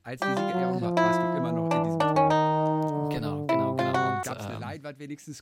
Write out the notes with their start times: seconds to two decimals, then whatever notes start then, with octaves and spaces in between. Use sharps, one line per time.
0.22 G3 G4
0.37 F4
0.52 F#3
0.82 F3
0.97 E4
1.41 E3
1.71 D4
2.00 D#3 D4
2.16 C#4
2.30 D#4
2.90 D3
3.20 D3
3.49 C3 E4
3.79 F4
3.94 F#4